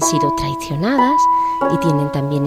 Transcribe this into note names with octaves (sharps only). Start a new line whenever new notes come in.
E4 C#6 D6
B5
C#4 C#5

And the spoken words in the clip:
sido traicionadas y tienen también